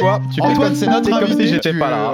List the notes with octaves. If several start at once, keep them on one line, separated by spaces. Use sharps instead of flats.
C3 A#5
D4 A5
A#3 G5
D5
D4